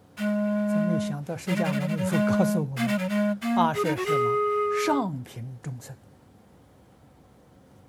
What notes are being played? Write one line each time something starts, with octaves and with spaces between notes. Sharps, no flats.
G#3
F#3
G#3
F#3
G#3
F#3
G#3
F#3
G#3
A#3
G#3
F#3
G#3
A#3
G#4
D#4
F#4
G#4